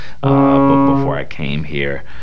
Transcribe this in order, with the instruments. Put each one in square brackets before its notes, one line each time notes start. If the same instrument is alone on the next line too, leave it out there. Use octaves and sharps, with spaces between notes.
[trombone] C#3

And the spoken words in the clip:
uh, but before I came here,